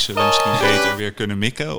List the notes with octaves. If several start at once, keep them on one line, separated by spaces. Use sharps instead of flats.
A#4 C#5 D#5 G#5 A5
C#4 D4 G4 B4